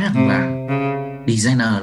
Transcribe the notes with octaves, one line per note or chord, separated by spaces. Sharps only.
C3
C#3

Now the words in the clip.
rằng là designer